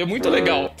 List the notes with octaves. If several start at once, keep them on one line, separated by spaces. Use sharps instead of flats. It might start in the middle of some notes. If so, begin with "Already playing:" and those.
F#2